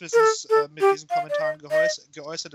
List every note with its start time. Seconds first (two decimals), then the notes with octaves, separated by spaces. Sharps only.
0.13 A#4
0.20 A4
0.50 A4
0.81 G4
1.11 F5
1.30 D5
1.40 D#5
1.71 D#5